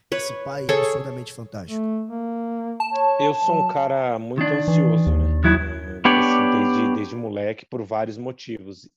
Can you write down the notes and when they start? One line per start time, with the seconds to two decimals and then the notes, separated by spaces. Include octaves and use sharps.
0.12 B4 C#5
0.69 G#4 A4 C#5
1.68 A3
2.09 A#3
2.80 A5
2.94 C#5
3.47 F#3
4.38 D#3 D4
4.68 E3
5.07 D#2
5.44 D#3 F#3 E4
6.05 B3 D4 G4 C#5 D5